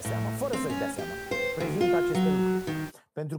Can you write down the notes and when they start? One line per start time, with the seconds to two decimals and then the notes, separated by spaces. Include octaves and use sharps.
0.05 A2
0.53 C4
0.70 C#4
0.98 G4
1.31 C5
1.60 D2
1.81 F4
2.15 F#3
2.67 D#3